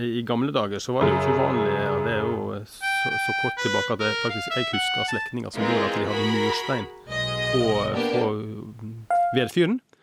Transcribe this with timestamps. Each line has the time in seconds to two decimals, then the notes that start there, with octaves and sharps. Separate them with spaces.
1.01 F#2 C#3
2.83 G5
3.11 G5
3.58 B4
4.00 A#4
4.29 F5
4.51 E5
4.73 F#5
5.08 A5
5.56 E3 G#3 C4 F4 A#4
6.08 F#4 G#4 A#4 B5
7.07 B1 G#3 D#5
7.93 A#3 B3 D4 G4
9.10 F5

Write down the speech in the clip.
I gamle dager så var det jo ikke uvanlig, og det er jo så, så kort tilbake at jeg, faktisk jeg husker slektninger som gjorde at de hadde murstein på, på mm, vedfyren,